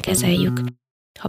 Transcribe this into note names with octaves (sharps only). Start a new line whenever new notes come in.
F#3
B2
F3
C#3
B2